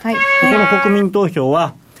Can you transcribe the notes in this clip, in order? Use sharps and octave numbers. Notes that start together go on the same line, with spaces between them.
C#5
C#4